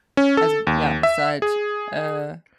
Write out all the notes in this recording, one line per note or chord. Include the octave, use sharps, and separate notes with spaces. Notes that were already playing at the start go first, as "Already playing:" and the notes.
C#4
A4
D#2
E5
G#4